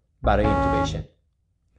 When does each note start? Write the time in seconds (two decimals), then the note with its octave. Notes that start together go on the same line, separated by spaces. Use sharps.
0.24 B1
0.43 G#1 D#2 C#4